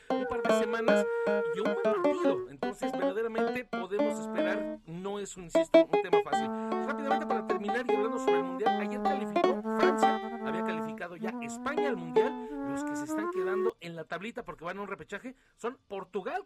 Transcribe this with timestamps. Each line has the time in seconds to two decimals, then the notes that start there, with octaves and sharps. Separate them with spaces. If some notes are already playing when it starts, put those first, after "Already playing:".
0.10 C4 A#4
0.19 B4
0.28 A#4
0.45 A#3
0.49 A3
0.78 A4
0.88 G#3 A#4
1.27 G#3
1.56 A4
1.65 G#3 A#4
1.85 A3 G#4
1.97 F4
2.04 D4 F#4
2.17 F4
2.24 C#4 F#4
2.63 B3
2.82 C4
2.93 C4
3.02 C#4
3.38 A#3
3.47 B3
3.73 A#3
3.99 A3 D4
4.38 D#4
5.55 E4
5.74 E4
5.93 G#4
6.13 G#4
6.32 A3 G4
6.72 F#4
7.11 G4
7.30 G4
7.50 F#4
7.68 G4
7.88 C4 G#4
8.27 G#4
8.66 G#3 G4
9.05 G4
9.36 F4
9.44 A3 F#4
9.53 G#3
9.63 A3
9.83 F#4
10.02 G4
10.22 A3
10.30 A#3
10.39 A3
11.19 A3
11.32 B3
11.39 A#3
11.57 B3
11.77 G#4
12.16 A4
12.49 D4
12.55 C#4
12.80 D4
13.07 D#4
13.23 F4
13.33 F#4